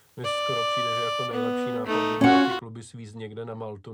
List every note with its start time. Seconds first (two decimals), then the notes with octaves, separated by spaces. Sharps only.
0.24 D5
1.33 B3
1.86 A3 D#4
2.21 C#4 F4 F#4 F#5